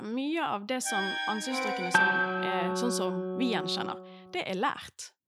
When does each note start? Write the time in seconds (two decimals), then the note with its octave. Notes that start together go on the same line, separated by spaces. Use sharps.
0.86 D#4 G5 G#6
1.50 C4 B4 F#5 D7
1.94 F#3 A5 G6